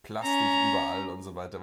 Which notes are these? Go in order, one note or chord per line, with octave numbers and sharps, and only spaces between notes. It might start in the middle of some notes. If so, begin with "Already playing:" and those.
C#4 A#5